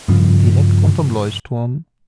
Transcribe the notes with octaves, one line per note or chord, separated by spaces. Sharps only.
G2 C#3 F3